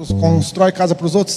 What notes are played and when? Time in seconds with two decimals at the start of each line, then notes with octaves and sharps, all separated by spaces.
0.10 G2